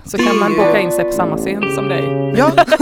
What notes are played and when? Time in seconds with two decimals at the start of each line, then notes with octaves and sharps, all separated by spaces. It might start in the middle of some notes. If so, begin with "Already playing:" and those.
0.19 F4 C#6
0.60 B3 D4 B4
1.12 A1
1.63 C#3 G4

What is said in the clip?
Så kan man ju- boka in sig på samma scen som dig. ja.